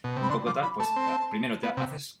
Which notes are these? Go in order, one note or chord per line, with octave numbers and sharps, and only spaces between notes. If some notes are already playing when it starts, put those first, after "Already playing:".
B2
C3
B5
D3 C6
F3 D6
B5
A3 A5
C4
B3
C3